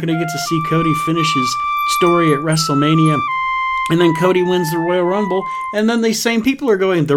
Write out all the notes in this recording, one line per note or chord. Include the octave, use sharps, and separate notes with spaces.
F5
D6
D6
D6
E6
D6
C6
B5
A5
B5
C6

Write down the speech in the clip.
gonna get to see cody finish his story at wrestlemania and then Cody wins the Royal Rumble, and then these same people are going, the